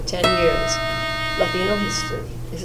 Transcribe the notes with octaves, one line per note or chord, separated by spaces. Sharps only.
D#4 E5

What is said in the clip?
10 years Latino history is